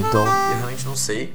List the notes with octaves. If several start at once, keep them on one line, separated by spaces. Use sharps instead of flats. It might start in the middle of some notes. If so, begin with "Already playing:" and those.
A4
C5
G4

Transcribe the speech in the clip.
Então eu realmente não sei.